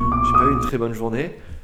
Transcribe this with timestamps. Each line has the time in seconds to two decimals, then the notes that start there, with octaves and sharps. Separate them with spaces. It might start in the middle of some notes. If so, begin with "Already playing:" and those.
Already playing: B1 A#2 A#3 C#6
0.12 D6
0.34 D#6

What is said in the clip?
j'ai pas eu une très bonne journée.